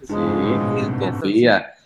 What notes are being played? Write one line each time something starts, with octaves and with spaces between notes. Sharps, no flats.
G2 C#3 F3 G#3
G#2
A2
B2
C3
B2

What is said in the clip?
Sí, Confía.